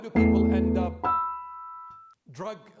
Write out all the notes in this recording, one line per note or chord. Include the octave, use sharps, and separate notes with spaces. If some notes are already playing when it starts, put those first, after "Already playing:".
E2 A3 C7
B5 E6